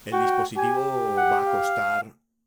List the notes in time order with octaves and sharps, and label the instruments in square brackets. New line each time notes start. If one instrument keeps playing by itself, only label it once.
[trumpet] F#4 [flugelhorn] G5
[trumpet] G4 [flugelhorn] G#5
[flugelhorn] F#5
F5